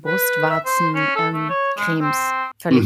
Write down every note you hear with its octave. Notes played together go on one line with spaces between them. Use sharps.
B4
E5
C5
C#4
A4
A3
C#5
G#3
C4